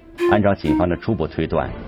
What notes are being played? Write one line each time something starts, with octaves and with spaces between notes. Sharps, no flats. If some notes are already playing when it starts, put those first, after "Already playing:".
F4
D#4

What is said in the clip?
按照警方的初步推断，